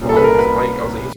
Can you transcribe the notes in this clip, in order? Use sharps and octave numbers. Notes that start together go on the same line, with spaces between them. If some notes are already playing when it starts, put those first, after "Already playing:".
Already playing: C2 A#2 G3 A#3 C#4
A4
B4
A#4
B4